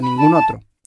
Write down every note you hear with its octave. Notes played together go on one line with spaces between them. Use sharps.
B5
A5
A5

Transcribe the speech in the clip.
ningún otro.